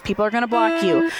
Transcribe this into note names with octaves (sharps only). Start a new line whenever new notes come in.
E4
E4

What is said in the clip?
People are going to block you,